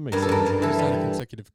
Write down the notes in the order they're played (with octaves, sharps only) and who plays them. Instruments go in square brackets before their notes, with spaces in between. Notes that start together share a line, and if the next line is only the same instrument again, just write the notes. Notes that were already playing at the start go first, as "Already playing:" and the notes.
[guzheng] G2 A#4
A4
G2 A#4
G2
E3 A4
G3